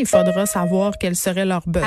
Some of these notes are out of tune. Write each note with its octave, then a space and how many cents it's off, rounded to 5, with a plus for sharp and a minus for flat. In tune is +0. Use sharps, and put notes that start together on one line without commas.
D#5 +20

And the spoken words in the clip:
il faudra savoir quels seraient leurs besoins.